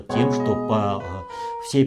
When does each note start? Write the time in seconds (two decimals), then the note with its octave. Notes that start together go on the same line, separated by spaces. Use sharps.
0.09 B2 G#3 B3 C#5
0.40 D#5
1.00 B4
1.30 A#4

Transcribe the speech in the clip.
тем, что по э, всей